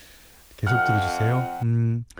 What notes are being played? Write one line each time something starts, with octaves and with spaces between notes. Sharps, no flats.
F2 F#5 F6 F#6